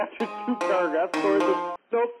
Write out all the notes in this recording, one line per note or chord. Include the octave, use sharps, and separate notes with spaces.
G#3
F3
D#3
F3